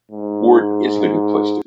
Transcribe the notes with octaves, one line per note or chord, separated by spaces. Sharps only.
G#2